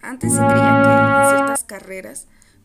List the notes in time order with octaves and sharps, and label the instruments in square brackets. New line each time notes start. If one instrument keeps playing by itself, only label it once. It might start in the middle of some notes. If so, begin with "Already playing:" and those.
[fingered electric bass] A1 A#2 [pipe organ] C#4